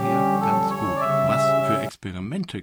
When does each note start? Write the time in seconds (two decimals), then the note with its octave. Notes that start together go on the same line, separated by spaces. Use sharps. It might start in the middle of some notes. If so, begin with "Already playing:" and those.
Already playing: F2 D3 G3 C#4 G4
0.40 A4
0.71 C#5
0.96 D5
1.01 C#3 G3 C#4 E5
1.31 E5
1.62 E5